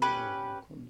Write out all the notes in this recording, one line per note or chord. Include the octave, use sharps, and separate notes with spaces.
C#4 G4 B4 B5